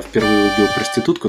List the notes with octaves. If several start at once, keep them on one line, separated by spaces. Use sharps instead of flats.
D5 G5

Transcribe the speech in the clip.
впервые убил проститутку.